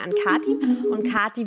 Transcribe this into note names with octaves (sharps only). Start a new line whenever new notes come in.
G#4
D#4
C#4
C#4
B3
G#4
B3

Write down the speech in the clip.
an Kati und Kati